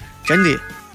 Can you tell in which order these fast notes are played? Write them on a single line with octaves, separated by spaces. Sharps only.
D#7 D#6 F#6 C7 G#6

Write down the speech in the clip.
真的，